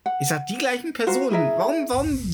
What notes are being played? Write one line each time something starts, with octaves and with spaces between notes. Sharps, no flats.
F#5
F4 F#4 A#4 C5
E4 G#4 A#4 E5